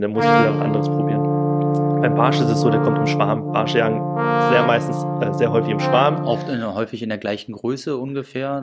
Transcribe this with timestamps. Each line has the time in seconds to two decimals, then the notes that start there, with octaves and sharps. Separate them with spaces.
0.17 D3 F3 A#3
2.57 A#3
3.37 D3 F3
4.17 A#3
5.77 C4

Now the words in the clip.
Dann muss ich wieder was anderes probieren. Beim Barsch ist es so, der kommt im Schwarm. Barsche jagen sehr meistens, äh, sehr häufig im Schwarm. Auch in, häufig in der gleichen Größe ungefähr.